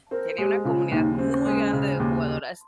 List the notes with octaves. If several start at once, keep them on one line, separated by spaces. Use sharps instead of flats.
C4 A#4
G#3 G4
C#3 F4
D#2 D#4
C4 C#4
G#3
C#3
D#2